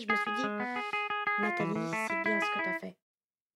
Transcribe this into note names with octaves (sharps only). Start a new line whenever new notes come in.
G#4
G#4
G#3
B3
G#4
G#4
G#4
G#4
F4
E3
E3
A3
E4
E4
G#4
E4